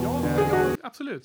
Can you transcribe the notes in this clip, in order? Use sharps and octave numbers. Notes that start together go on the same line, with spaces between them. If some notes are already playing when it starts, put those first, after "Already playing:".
Already playing: E2 B2
D3
G#4
F#4